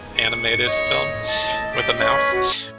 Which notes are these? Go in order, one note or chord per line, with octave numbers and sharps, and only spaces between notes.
C#6
C#5 D#5
A5
G4
C#4 B4
F#4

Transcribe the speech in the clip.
animated film with a mouse.